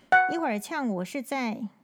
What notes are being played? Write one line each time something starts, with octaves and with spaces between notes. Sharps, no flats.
F#5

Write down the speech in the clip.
一会儿呛我是在